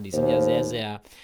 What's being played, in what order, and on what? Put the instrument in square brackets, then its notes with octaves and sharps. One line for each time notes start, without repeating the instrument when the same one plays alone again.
[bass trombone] D#2 [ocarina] C5